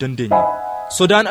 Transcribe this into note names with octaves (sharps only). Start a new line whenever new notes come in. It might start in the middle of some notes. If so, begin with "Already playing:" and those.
C5 D#5 E5 F#5 G#5 B5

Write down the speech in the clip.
dandeenye. Sodaan